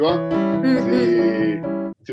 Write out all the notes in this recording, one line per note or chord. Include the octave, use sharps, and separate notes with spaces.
E3 C#5
G3 C#4 E4
E3
G3 C#4 E4
E3 E5
G3 C#4 E4
E3
G3 C#4 E4